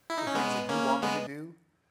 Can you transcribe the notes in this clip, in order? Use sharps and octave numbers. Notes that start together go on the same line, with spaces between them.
E4
D#4
C#4
G#3 B3
A#3 C#4
G#3 B3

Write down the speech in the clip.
the things that you want me to do,